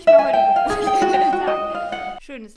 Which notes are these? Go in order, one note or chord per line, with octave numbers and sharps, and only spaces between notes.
E5
G#5
G5
F5
G#4
G5
F#4
G5
F#4
D#5
F5
F#5